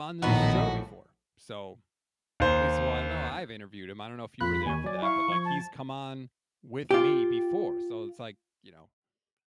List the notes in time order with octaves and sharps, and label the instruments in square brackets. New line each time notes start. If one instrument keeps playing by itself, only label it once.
[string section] A#1 A2 E3 [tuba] D#3 [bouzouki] B3 D#4 [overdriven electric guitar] F#4
[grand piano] D#2 C5
[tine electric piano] F2 F4 F#6 [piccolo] B5
[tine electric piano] D#2 C#6 [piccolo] G#5
[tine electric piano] F#3 D5
[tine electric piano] E4 F5 [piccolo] C#6
[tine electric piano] F3 G#6
[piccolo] A5
[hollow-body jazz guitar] F4 G4